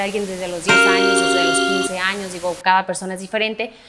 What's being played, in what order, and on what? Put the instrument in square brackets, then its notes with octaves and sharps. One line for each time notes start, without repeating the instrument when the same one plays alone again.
[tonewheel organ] C#4 F#4 G4 [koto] A#4 C5 [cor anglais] F5